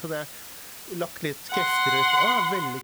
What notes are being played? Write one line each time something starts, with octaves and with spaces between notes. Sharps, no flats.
F#5 C6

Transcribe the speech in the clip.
så jeg lagt litt krefter i liksom, å veldig